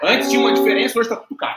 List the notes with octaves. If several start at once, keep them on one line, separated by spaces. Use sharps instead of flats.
B3 C#4 G4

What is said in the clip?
Antes tinha uma diferença, hoje tá tudo caro.